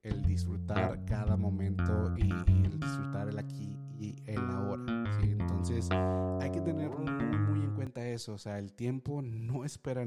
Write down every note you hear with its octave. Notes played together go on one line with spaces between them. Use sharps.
C#3
F2
F#2
F#2
A#2
F#2
F2
F#2
F2
F#2
D#3
C#3
B2
A#2
G#2
G#2
F2
F#2
D#3
C#3
A#2
G#2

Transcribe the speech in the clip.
El disfrutar cada momento y, el disfrutar el aquí y el ahora, ¿sí? Entonces hay que tener muy, muy en cuenta eso, o sea, el tiempo no espera a